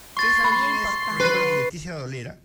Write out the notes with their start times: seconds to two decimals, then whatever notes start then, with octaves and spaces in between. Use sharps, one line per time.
0.17 C6 C#6 A6
0.44 B5
1.20 B4 C7